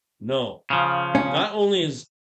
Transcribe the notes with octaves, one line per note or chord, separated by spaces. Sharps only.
C#3 F3
C#4